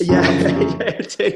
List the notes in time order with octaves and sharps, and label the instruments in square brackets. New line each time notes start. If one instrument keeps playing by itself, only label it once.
[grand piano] G1 F#2 C#3 F3